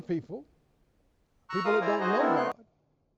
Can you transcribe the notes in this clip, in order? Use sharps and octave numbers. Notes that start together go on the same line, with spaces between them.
A#5 C#6 E6 F#6
F4 A#4 F5 D#6
E4 C5 D5 G#5 A#5
D#4 F#4 G#4 C5 D#5
B3 C4 D4 E4 A#4
A3 B3 D#4 C6 F#6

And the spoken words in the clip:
people, people that don't know God,